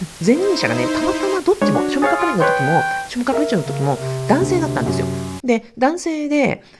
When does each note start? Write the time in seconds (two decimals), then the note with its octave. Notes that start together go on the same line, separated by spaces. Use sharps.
0.18 D#4 E4 C5
1.62 G#3 D4 G#4 C#5
1.75 D4 F#4
2.02 G#4 C#5 F5 D#6 A6
2.19 F4
2.40 B4 C#5 G5 C6
3.32 A#4 E5
3.64 C#3
3.96 C3
4.41 D2
4.86 F#2